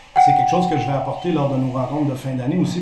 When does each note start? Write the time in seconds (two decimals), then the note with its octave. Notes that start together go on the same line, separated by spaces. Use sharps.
0.16 F#5 G5